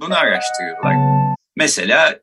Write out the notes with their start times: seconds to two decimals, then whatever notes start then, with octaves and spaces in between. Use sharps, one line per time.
0.10 D#5
0.35 F#5
0.83 C#3 F#3 B3 A5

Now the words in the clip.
bunu araştırıyorlar. Mesela